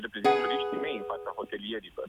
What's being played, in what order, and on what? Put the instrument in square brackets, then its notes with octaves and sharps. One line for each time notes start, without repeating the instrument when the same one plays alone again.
[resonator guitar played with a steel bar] G#4 B4 F#5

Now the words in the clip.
reprezint turiștii mei în fața hotelierilor.